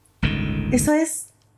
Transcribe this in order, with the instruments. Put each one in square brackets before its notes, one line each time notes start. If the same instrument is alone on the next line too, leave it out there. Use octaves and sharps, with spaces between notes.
[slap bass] G1 C#2 A2 D#3